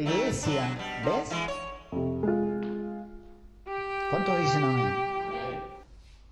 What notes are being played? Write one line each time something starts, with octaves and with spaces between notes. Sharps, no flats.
D#3 F#3 A3
F#3 C4 D4
B2 G3
D3
E3 G#3
C#5
F2 C3
G#3 F4
G4 G5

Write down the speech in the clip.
iglesia. ¿Ves? ¿Cuántos dicen amén?